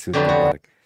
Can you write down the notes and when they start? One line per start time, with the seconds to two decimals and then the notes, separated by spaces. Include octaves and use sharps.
0.13 F2 D3 F#3 B3 G4
0.29 F#4